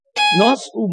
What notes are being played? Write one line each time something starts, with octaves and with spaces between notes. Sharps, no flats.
G#5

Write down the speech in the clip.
Nós,